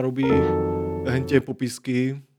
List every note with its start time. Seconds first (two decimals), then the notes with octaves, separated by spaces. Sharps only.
0.23 A#4
0.30 F2 D#3 F#3 A4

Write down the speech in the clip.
robí hentě popisky,